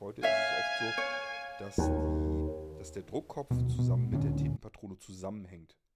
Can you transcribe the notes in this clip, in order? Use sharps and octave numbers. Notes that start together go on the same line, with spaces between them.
C#5 E5 F5 G#5
C#5
D#2
D1 B2
B2
C#2 A2 D3 C#4